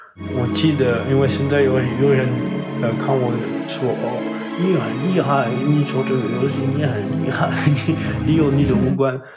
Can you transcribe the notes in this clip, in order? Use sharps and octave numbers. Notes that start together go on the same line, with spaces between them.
F#2 E3 G#3 D#4 C#6
C#3 F#3 A3 D#4 C6
C6
D#3 A3 C#4 E4
C6
C#6
C#3 F#3 A3 D#6
C#6
D#6
G#2 E3 C4
C#6
E2 C#3 G#3 C4 D#4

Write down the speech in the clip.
我记得，因为现在有有人呃看我说哦，你很厉害，你做这个游戏你很厉害，你 你有你的五官，